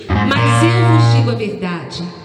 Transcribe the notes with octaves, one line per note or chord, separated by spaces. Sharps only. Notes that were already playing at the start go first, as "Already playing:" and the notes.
F#2
G#2
A#2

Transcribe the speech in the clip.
Mas eu vos digo a verdade,